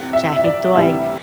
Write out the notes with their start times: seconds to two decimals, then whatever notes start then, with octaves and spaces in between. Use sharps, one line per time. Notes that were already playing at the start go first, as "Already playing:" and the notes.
Already playing: E2 C3 F#5
0.13 E5
0.36 E5
0.44 D5
0.75 D2 C3 E3 G3 E5